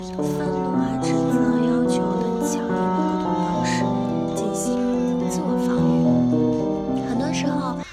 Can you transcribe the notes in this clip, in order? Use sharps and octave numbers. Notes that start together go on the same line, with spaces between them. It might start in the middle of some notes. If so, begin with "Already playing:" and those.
Already playing: F#3
D3
F#3
C3
E3
B3
E3
F#3
A#3
D4
F#3
D#4
F3
B2
G3
E3
G3
B3
F3
F#3
B3
E2
B2
D#3
G3
C3
F3
D4